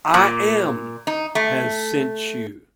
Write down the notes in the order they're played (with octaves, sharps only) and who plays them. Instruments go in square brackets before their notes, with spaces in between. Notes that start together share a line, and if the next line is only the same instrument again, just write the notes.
[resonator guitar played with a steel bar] A#2
D#4
A3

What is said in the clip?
I am has sent you,